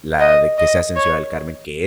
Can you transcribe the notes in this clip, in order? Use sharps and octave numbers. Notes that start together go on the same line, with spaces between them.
D#5
D#5
C#5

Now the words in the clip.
la de que se hace en Ciudad del Carmen, que